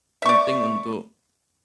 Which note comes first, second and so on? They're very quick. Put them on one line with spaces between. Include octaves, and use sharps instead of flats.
E5 C#6 D5